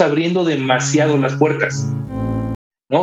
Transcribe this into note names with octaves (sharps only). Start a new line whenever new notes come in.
C#3
A2 C#3
A1 C4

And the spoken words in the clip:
abriendo demasiado las puertas. ¿No?